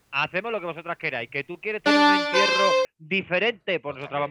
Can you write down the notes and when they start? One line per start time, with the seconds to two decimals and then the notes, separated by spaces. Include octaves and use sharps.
1.86 D4
2.34 C5